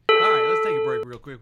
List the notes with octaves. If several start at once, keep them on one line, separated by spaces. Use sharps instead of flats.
A4